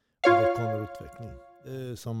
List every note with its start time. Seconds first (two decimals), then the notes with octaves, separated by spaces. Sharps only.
0.24 F4 C#5 F5